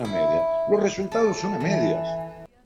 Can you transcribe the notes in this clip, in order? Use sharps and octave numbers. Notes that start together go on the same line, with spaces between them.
E4
A4
E3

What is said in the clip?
a medias, los resultados son a medias.